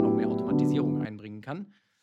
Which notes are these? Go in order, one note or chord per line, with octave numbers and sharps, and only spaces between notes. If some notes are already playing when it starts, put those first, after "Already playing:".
Already playing: A2 F#3 B3 D4 E4 G4
D3 F#3 B3 D4